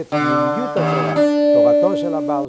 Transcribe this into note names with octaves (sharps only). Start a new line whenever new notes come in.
D3
D#2
D4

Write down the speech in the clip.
את פנימיות התורה, תורתו של הבעל